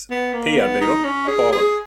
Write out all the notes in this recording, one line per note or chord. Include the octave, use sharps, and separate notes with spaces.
B3
A#3
B3
D#4
C#4
G#4
G#4